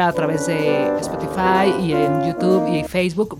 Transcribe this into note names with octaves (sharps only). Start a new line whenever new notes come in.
F2 C#4 D4 B4
B2 G3 B3 C4 D4
A1 D#2
A2 F3 C4 F#4 G4 B4
C#4 F4
F2 A#3 D#4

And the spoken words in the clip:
a través de Spotify y en YouTube y Facebook